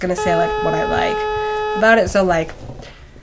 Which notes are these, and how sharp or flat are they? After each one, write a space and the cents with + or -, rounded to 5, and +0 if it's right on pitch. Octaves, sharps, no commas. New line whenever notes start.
G#4 +45